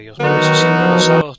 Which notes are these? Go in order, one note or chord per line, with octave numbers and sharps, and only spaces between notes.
D3 F#3 B3 D#4 F#4 A#4
D#3
E3
F3
E3